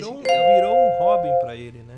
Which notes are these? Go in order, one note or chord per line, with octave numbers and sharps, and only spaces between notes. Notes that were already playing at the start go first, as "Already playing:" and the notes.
C5 F5